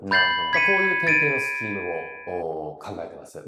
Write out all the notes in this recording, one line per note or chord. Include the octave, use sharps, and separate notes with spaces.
B5 G6 A6 C7 F#7
G#6 B6 C#7 D#7
A6 D7 D#7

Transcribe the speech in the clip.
なるほどなまあ、こういう提携のスキームをお考えてます。